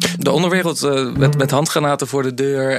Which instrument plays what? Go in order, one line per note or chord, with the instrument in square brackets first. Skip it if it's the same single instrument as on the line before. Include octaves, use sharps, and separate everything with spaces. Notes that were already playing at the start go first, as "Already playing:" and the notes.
Already playing: [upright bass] F3
C#3
D3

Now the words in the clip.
de onderwereld met, met handgranaten voor de deur.